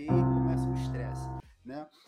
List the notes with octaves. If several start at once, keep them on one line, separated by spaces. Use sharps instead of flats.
C2 C3 F3 C4